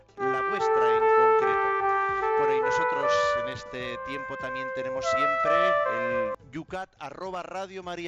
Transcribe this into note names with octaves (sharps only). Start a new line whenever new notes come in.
G4
A4
A4
G4
G4
A4
B4
D5
C5
E5
D5
C5